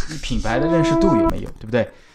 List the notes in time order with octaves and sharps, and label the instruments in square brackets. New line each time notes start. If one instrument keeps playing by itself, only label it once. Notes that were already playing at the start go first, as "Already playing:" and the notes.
[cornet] E4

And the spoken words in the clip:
你品牌的认识度有没有，对不对？